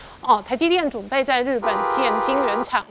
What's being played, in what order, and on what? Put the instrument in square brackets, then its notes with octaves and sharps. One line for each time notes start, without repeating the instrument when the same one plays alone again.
[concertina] F4 G4 G#4 A#4 B4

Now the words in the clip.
哦，台积电准备在日本建晶圆厂。